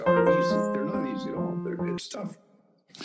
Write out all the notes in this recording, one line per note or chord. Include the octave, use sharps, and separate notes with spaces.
F3 C5
A#4
C5
G#3
C4
F3
F3